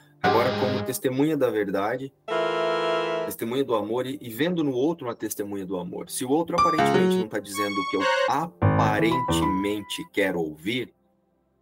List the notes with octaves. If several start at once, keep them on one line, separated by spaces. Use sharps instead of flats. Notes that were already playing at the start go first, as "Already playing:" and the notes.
G#2 G3 G#3 F4 G4 G#4 F#5
E3 A3 F4 A#4 E5
D6
C#2
F#3
C#6
C5 C#5 A#5 F#6
G#1
E3
B5
E2
B5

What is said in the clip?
agora como testemunha da verdade, testemunha do amor e, e vendo no outro uma testemunha do amor. Se o outro aparentemente não está dizendo o que eu aparentemente quero ouvir,